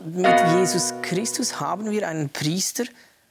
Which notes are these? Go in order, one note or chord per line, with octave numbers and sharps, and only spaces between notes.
B2 B3 F#4 A#4 D#5 F5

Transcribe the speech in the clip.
Mit Jesus Christus haben wir einen Priester,